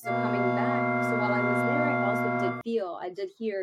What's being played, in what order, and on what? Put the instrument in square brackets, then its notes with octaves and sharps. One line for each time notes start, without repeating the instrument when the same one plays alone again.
[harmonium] B2 A#3 F5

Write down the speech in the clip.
So coming back, so while I was there, I also did feel, I did hear,